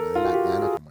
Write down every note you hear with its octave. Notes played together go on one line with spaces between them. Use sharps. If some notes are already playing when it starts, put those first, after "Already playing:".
Already playing: A4 A#4
F4
F#4
G4
G#4